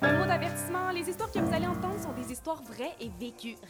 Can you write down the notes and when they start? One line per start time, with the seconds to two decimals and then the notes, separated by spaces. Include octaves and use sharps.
0.02 G2 C3 D5 F6 G#6 A6
1.35 C2 F#2 A2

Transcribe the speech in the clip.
Un mot d'avertissement, les histoires que vous allez entendre sont des histoires vraies et vécues.